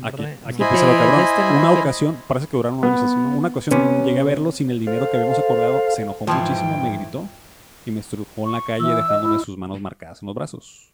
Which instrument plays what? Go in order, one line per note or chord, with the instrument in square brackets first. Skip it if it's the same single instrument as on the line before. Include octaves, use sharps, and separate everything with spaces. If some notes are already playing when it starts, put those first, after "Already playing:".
[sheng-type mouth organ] E4 C5 D#5 G#5 B5
[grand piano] B3
[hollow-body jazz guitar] C3 B3 C#4
[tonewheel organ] A4 C5 F5
[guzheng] E2 G#2 E4 [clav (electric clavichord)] F3 [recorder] G5
[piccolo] C#6
[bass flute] E3 [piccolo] E6
[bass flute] D#5
E4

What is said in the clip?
Aquí, aquí si empieza te lo cabrón. este no Una ocasión, parece que duraron años así, ¿no? Una ocasión llegué a verlo sin el dinero que habíamos acordado, se enojó muchísimo, me gritó y me estrujó en la calle dejándome sus manos marcadas en los brazos.